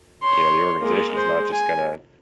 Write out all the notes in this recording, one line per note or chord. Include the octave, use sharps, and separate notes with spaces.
C#5 C6
G#3 A#3
G#3 C5
G#5